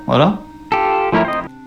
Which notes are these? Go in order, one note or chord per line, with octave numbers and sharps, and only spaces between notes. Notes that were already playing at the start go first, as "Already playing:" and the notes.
F4 G4 A4
F3 A3 E4 A#4 C#5
C5 D#5